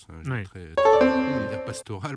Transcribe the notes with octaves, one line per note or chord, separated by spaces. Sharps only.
C#5
A4
D5
C4